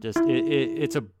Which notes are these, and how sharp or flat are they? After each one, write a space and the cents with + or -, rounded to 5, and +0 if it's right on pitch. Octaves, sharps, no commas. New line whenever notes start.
E4 +10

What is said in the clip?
just it, it it's a